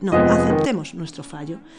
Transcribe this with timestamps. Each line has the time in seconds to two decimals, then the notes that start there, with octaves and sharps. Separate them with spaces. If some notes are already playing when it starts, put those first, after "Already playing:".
0.12 F1 F2 F3 G#3 B3 D#5
0.50 D#3